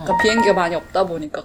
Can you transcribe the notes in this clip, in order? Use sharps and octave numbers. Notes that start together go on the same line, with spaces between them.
A#5
A#6
F6
A#5